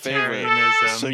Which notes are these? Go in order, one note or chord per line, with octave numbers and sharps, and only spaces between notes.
G#4
A4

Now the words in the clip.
singularitarianism.